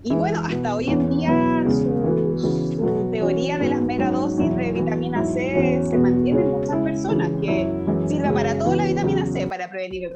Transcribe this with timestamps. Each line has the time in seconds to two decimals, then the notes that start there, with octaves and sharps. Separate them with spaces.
0.10 E3 G#3 E4
0.49 B2 B3 F#4
0.87 E2 E3 C#4
1.26 B2 F#3 B3 E4
1.65 E2 C#3 G#3
2.04 E3 B3 F#4
2.43 C#3 E3 B3 F#4
2.82 B2 F#3 B3 F#4
3.21 E3 C#4 F#4
3.59 G#2 G#3 B3 F#4
3.98 G#2 F#3 C#4 F#4
4.37 E2 B2 F#3 E4
4.76 E3 B3 F#4
5.14 G#2 F#3 E4
5.54 E2 E3 C#4 F#4
5.92 E2 B2 B3 F#4
6.31 C#3 G#3 C#4 F#4
6.71 C#3 G#3 E4
7.08 C#3 E3 G#3
7.48 F#2 F#3 E4
7.87 F#2 E3 G#3
8.25 F#2 C#3 G#3
8.64 C#3 E3 B3 F#4
9.03 E2 C#3 F#3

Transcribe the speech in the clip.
Y bueno, hasta hoy en día su, su, teoría de las megadosis de vitamina C se mantiene en muchas personas, que sirve para todo la vitamina C, para prevenir el